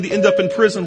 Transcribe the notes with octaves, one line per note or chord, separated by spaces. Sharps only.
C#5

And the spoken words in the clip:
to end up in prison